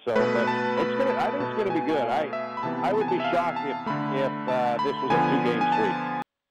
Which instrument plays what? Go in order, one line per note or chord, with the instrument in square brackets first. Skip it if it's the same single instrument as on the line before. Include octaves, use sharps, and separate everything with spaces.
[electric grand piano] B2 A3 B4
A5
B5
A5
B2 A3 A5
G#5
G#5
F5
E5
B5
C3 E3 B3 A5
A5
G#5
A5
E5
F5
A5
D3 A3 B5
A5
B5
D3 F3 B3 G#5
G#5
A5